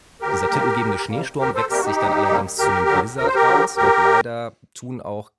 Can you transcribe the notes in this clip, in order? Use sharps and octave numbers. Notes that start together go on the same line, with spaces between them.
D2 G4 A#4
C3 G3 A#3
D2
C3 G3 A#3
D2 G4 A#4
A4 C5
C3 G3 A#3 G4 A#4
F#4
D#4 G4
D2
C3 G3 A#3
D2 G4 A#4
D3 F#3
D2 A#4
C5
G4 A#4
D3 F#3
D2 G4 A#4